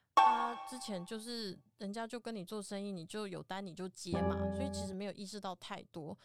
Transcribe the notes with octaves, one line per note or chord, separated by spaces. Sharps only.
G5 A5 C#6
F2 G3 D5 G#5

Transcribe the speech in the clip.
啊，之前就是人家就跟你做生意，你就有单你就接嘛，所以其实没有意识到太多。